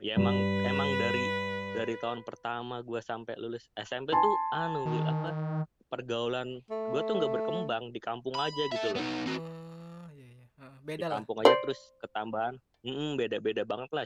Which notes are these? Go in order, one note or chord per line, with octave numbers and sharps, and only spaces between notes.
G2 B4
G#5 A5 C6
D#3
A3
B5
A4 E5
B3 D#4
C4 F#4
C5 D5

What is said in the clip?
Ya emang emang dari dari tahun pertama gue sampai lulus SMP tuh anu Will apa pergaulan gue tuh nggak berkembang di kampung aja gitu loh. Oh, iya iya. Heeh, Di beda lah. kampung aja terus ketambahan mm, beda-beda banget lah.